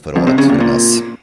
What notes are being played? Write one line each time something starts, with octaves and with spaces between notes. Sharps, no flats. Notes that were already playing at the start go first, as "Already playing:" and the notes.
F2
C3
C#3
A#2
A#2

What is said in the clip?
förra året, vill jag minnas.